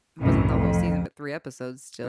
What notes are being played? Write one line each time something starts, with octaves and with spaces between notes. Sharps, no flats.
C2 F#2 A2 D#3 E3
F2